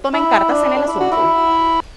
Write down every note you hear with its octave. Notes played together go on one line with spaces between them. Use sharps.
E4
D4
D4
E4
F#4
E4